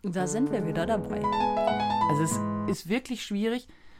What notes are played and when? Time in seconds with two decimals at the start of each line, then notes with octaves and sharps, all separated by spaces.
0.19 D3
0.51 G#3
0.81 E2
1.10 G#3
1.24 B5
1.32 A5
1.40 B3 G#5
1.57 E5
1.67 G#2 F#5
1.80 G#5
1.90 A5
2.01 E3 B5
2.31 G#2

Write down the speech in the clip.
Da sind wir wieder dabei. Also es ist wirklich schwierig.